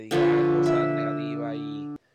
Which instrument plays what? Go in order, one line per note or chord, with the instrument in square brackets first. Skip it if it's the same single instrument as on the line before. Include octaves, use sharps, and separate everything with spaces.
[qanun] D3 F3 B4 C#5
E5